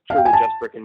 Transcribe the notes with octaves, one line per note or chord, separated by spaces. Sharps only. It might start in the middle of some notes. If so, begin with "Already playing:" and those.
F5
G5
G#5
A5